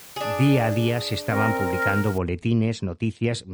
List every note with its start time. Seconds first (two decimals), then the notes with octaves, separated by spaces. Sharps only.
0.16 D4 G#4
1.31 C4 A#4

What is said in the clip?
día a día se estaban publicando boletines, noticias.